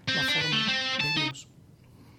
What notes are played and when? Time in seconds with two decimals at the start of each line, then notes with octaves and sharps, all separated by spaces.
0.08 C4
0.28 D4
0.41 B4
0.53 A3
0.68 C4
1.01 A5
1.17 D#4